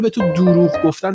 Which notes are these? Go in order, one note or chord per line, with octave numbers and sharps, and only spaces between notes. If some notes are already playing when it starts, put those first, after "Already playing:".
C5
D5
D#5